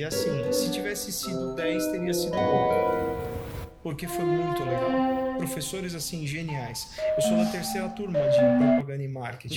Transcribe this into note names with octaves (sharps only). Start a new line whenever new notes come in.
A#4 B4 C#5
B3 D4
C3 E6
D#4 B4
F3
F2 C#3 A#3 B4 C#5 D#5 F#5
F2 A2 A#4 C5
F4
C4
A5
D#5
A3
G5
D5
B3
E5